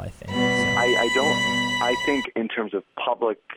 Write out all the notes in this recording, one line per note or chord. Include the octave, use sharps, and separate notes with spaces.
B2 G3 B3 B5
B2 G3 B3